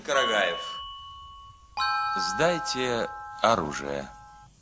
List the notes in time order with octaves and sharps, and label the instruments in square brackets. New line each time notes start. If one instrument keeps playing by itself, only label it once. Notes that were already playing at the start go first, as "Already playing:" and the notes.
[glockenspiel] C#6 F#7
G#5 C6 E6 G6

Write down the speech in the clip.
Карагаев, сдайте оружие.